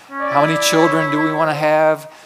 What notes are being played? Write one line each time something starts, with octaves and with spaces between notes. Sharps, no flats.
C#4
D5
E4
D5
C#5
C#5
C5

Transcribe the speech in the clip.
How many children do we want to have?